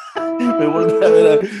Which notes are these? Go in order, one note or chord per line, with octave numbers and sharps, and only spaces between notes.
E4
E4
A3
A3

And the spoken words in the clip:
me volteé a ver a-